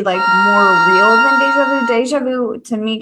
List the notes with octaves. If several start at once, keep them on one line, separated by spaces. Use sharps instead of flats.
A#5 F6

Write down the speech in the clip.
like more real than deja vu. Deja vu to me